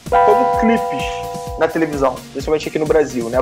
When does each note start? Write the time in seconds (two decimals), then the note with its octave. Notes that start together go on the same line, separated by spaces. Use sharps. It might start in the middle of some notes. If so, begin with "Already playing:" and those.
0.12 B4 F5 G5 B5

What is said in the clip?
como clipes na televisão, principalmente aqui no Brasil, né?